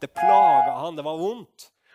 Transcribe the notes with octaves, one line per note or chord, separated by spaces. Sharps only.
F5 F#5 G#5